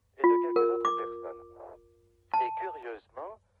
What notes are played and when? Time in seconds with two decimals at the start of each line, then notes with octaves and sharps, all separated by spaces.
0.24 F4
0.56 A#4
0.85 D6
2.34 A5